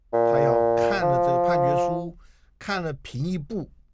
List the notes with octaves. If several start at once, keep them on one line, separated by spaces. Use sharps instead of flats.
A#2
F3